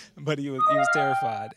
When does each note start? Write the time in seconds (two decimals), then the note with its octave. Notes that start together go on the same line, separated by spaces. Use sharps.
0.59 D#6
0.68 D#5
0.77 F5
0.87 F6
0.96 G5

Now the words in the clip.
but he, was, he was terrified.